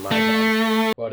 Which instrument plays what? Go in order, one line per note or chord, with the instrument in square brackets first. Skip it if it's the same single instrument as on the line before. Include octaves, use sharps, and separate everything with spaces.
[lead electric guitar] A3